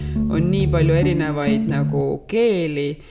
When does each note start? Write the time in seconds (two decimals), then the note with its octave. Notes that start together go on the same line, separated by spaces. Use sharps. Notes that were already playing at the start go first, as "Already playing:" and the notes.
Already playing: D2
0.16 A3
0.37 D3
0.60 D2
0.81 D3
1.03 D4
1.25 D4
1.47 A3
1.69 D3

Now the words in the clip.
on nii palju erinevaid nagu keeli,